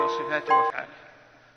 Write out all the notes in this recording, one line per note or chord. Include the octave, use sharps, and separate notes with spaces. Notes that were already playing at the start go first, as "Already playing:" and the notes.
Already playing: F4 A#4 E5 A5 C6
A#4 D5 G5 C6